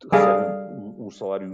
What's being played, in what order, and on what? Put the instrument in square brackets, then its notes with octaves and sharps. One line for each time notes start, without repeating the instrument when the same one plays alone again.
[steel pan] G3 G#4 A4 F5